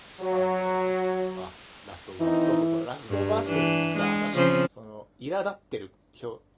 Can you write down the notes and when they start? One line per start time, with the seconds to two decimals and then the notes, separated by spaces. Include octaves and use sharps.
0.21 F#3
2.20 D#3 E3 C4 D#4
3.09 G2
3.45 E3 D4
3.97 G#3
4.35 C#3 F3 C4